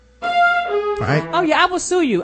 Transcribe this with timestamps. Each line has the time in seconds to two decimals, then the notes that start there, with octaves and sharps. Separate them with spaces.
0.23 F5
0.70 G#4
1.12 E3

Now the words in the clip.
right Oh yeah, I will sue you.